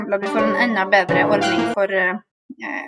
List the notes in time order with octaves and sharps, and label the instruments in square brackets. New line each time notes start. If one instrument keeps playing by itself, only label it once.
[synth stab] G3 D4
[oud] C#5
[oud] A2 E3 [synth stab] D3 F3
[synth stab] F5 G5 F#6
A#3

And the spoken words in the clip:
at vi får en enda bedre ordning for, eh,